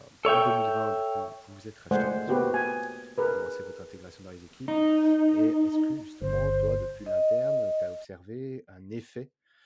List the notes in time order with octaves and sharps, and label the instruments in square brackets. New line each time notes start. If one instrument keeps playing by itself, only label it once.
[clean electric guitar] A4 C#5 E5 G5
[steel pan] G#3 A3 C5 D5 F#5 G#5
A#3 B3 F#4 G4 B4 C5
G#5
G#4 A#4 B4
[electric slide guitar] D#4
[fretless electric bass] G1 [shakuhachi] C5
[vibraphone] D#5